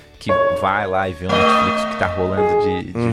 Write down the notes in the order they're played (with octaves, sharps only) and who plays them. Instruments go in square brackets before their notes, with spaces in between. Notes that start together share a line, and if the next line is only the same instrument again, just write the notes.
[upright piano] C#5
[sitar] A3 D#5
[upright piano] G#4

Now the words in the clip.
que vai lá e vê o Netflix que está rolando de, de uhum.